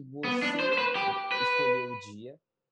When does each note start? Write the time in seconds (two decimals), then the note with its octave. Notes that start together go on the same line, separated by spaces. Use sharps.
0.24 B3
0.42 D4
0.60 C5
0.73 C5
0.78 B4
0.95 G4
1.32 B4